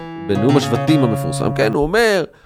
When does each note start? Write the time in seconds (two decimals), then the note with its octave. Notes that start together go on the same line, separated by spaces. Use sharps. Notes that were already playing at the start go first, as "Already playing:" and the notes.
Already playing: E3
0.35 C#3
0.49 C3
0.62 C#3
0.75 C#3
0.88 C#3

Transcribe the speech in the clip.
בנאום השבטים המפורסם, כן, הוא אומר,